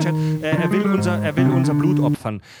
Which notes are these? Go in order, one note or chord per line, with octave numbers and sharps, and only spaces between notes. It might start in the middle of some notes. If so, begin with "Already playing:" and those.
Already playing: D#3
D#3
F3
G#3
G3
G#2
C3
D3
C3
D3